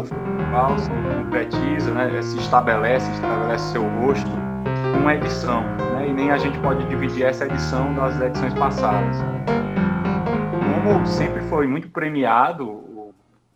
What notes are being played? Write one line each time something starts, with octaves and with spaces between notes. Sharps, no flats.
F1
G3
D#2
C2 G#3
A#3
A#2
C4
D4
A#2
D#4
A#1 D#4
A#2
A#2
G#1
G#1
G#2
G#1 F4
G#1
G#2
C2
C2
C3
G4
A#1 F4
A#1 G4
G#2
F1 C5
F1
A#4
C5
D#2 A#4
A#1 G#4
A#2
A#2
D#2
D3
D3
C2 G4
G#4
C2
C4
C3
A#3
G1
G1 A#3
F2 G3
G#1 G3
A#3
G#1 G#3
F3
G#2 G3
A#1 F3
A#1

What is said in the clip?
O festival se concretiza, né, se estabelece, estabelece seu rosto com uma edição, né? E nem a gente pode dividir essa edição das edições passadas como sempre foi muito premiado